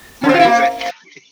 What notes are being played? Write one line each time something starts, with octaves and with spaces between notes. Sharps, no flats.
C#4
C4
F4
E4
A#3